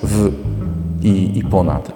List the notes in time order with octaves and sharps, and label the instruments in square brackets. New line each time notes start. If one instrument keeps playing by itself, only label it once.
[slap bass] C#2
G#1
E2 F#3
G#2 G3
D1 G1 C2 F2
B1 F#2 F3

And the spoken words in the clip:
w i, i ponad,